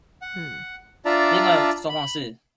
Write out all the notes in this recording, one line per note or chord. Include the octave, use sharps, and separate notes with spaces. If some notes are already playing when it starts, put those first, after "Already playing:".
F#5
D4 F4 D5 E5 A5 A#5
B5